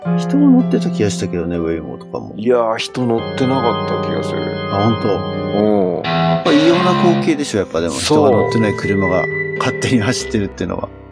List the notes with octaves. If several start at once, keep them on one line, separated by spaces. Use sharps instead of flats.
F3 G#4
G2 D#3 F#3 G#4 C6
E2
D3 C#4
C#2
F#1 A#2 D#3 G4 A4 B5 B6
D#3 G4 G#4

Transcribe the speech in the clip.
人が乗ってた気がしたけどね、ウェイモとかも。いやー、人乗ってなかった気がする。あ、本当。うん。まあ、異様な光景でしょ、やっぱでも。そう人が乗ってない車が勝手に走ってるっていうのは。